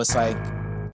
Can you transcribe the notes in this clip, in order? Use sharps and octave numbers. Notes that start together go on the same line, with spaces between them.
G#1 A#2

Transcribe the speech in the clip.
it's like